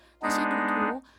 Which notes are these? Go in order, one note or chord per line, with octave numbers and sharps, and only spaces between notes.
G#3 B3 D4 D#4